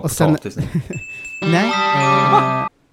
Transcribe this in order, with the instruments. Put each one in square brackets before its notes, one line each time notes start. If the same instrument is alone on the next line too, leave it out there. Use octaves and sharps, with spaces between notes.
[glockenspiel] E7
E7
[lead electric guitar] G3 G4
[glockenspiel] A5 D#6 B6
D6 D#7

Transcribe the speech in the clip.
och sen- potatis. Nej, eh, Va?